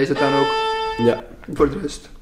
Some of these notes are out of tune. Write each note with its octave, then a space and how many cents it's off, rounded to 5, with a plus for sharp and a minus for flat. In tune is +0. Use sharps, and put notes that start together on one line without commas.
A4 +10